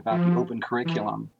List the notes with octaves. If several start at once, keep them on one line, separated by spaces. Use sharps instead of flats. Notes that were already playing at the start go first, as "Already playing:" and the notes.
F3
E3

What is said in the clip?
about the open curriculum.